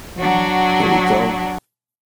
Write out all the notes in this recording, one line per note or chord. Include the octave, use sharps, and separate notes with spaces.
F#3 D4 F#4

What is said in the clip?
hmm There we go.